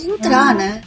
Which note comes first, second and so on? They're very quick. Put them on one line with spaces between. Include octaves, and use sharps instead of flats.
A3 F4 E4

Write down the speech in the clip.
ia entrar, né?